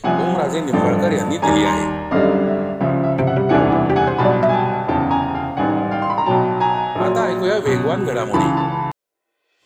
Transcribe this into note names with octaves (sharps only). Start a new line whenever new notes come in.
C2 C3 F3 F#5 G#5
A1 G2 D3 F3 G5 A5
D#2 D#3 G3 G#5 A#5
A#5 C6
G#1 F#2 D3 G3 D#5 F5
E5
C#2 C#3 F3 E5
E5
E5 F#5
E1 D2 C3 E3 G3 F#5 G#5
F#5 G#5
B1 B2 G3 A5 B5
G#5
G5 A5
F#1 E2 C#3 G5 A5
G#5 A#5
F5 G5
A1 G#2 D#3 G3 F#5 G#5
F5 G5
C6
B5
A#5
B1 B2 F#3 G5 A5
G#5 A#5
A#1 A#2 F#3
C#2 B2 F#3
C#2 C#3 E3 A5 B5
A5 B5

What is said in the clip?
ओमराजे निंबाळकर यांनी दिली आहे. आता ऐकूया वेगवान घडामोडी.